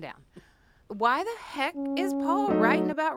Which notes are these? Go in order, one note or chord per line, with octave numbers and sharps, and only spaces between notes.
C#4
F#3 A3 D#4